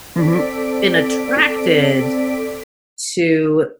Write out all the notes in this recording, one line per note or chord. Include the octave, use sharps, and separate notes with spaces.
C4 A4 D5 B6 D7